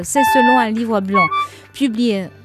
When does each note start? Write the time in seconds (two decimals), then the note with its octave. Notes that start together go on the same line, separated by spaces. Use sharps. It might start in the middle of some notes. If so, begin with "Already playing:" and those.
0.16 A5
1.14 C#6
1.31 D6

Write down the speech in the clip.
C'est selon un livre blanc publié